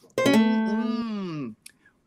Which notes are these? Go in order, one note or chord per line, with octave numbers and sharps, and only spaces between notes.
C5
C#4
A3